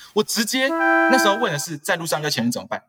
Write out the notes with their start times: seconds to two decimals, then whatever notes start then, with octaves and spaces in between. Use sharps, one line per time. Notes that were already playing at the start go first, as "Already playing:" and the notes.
0.67 E4
0.80 G5